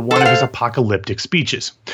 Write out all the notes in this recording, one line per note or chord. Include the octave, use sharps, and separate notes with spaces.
A4 C5 F5 F#5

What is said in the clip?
one of his apocalyptic speeches.